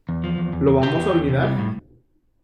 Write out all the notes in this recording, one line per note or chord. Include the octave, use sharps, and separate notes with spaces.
E2
F3
E2
E2
E2
C3 G4
E2
E2
C3
G3
A2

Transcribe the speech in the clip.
¿Lo vamos a olvidar?